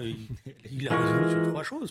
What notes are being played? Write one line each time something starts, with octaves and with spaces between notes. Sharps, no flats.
E3 G#3 F4 A#4 C#6